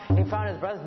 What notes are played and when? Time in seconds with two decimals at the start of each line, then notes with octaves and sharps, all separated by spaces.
0.10 G2